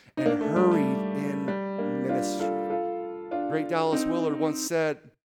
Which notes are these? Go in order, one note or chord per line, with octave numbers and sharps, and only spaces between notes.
D#4
A#3 D4
A3
G3
A3
G3
A#3 D4
D4 F4
F4 A4
F4 A4
D4 F4
C4 D#4